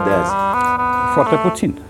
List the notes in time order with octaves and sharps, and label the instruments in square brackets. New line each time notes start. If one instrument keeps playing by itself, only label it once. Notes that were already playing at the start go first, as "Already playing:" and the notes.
Already playing: [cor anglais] F3
G3
B3
B3
A3